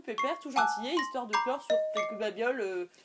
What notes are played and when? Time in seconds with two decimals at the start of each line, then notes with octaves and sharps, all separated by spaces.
0.18 C#6 C7
0.56 F#5 G#5 A5 D6 E6 F#6
0.97 C6 A#6
1.33 A#5 B5 D6 G6 C7
1.70 D#5
1.96 D#5 D6 C7 C#7